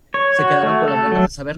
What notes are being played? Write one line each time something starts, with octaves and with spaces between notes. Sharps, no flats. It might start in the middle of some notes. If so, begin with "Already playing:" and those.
C#5
F#4
A3
A4
F#3